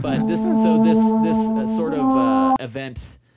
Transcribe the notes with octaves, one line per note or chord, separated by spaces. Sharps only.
C4
A3
C#4
C4